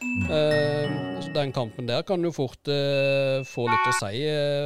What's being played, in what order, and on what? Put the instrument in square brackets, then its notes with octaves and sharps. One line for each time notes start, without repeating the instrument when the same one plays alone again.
[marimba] B3 [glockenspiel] E7
[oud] F#3 C#4
[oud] B2 A4 [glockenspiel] A#6
[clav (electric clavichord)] F#2 C#4 [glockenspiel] F#7
[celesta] E7
[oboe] F#4 [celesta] A5 F6 D7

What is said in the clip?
Mm. Eh, så Den kampen der kan jo fort eh, få litt å si.